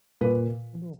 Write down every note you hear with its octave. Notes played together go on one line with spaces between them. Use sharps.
A#2 B4